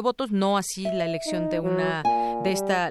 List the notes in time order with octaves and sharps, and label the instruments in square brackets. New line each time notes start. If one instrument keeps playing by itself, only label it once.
[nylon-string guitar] E5
[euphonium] D#4
F#3
[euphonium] A#2 [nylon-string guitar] G#5
[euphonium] G3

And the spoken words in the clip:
votos no así la elección de una de esta